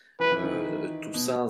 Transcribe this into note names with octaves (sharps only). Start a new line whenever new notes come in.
E3 B4
E3
D#3
D#3
B2